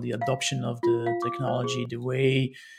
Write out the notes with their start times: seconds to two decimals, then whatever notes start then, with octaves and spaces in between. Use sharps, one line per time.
0.21 F5
0.83 F4
1.06 F5
1.22 D6
1.48 C5
1.64 G#4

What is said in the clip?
the adoption of the technology, the way